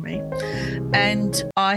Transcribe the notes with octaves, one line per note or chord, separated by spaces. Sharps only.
G#1 G#2 D#3 C#5
C5
G#4
C2 C3 E3 G#3
C2 C3 E3 G#3 C5
D#3 G#3 C#5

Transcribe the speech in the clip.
me. And I